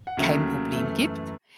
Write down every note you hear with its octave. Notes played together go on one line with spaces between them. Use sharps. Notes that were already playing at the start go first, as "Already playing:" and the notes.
F#5
D#2 C#3 F#3 A3 E5
F#2 E3 A3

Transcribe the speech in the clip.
kein Problem gibt,